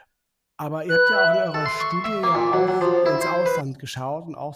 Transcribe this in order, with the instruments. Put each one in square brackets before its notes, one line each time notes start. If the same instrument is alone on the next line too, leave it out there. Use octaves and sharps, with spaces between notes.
[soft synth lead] B4 [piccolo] F#6
[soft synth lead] E5
[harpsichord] A4
C6
C#6
E5
A#3
A#2
F#3
F#3
F3
E4
C5
B4